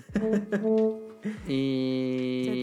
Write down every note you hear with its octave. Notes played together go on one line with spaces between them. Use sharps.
A3
A3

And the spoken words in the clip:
Se Y.